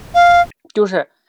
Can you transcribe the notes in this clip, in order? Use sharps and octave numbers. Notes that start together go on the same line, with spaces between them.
F5